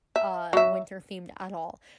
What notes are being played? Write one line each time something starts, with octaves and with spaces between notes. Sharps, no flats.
E5
F#3 E5